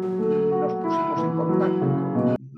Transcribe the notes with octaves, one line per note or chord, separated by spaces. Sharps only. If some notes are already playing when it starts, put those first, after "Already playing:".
Already playing: F#3
A3
F#4
E4
E3
F#3
C#3
B2